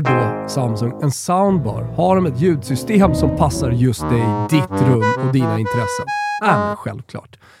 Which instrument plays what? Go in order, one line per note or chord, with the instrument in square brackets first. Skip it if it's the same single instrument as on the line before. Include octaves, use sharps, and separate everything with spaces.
[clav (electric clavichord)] G#1 G#2 C4 C5 G5 G#5
[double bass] A#1 E3
F#2 A#2
[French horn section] D2 [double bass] B2 C4
[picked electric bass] E1 D#2 [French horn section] B3 D4 D#4
[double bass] G1 C2 [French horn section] F#3 C#4 E4
[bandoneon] D#2
G#2
F#3
G2
B4
C3
E3
B4
G#5
G#3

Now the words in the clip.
då Samsung en soundbar? Har de ett ljudsystem som passar just dig, ditt rum och dina intressen? Ja, men självklart.